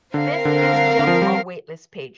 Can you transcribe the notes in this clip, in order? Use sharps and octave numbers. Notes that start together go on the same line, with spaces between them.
D3 C4 A#4 F5
D3
D3
F3
G3